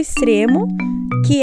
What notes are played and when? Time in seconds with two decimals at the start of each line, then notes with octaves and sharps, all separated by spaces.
0.17 D4
0.48 F#3
0.80 B3
1.12 B2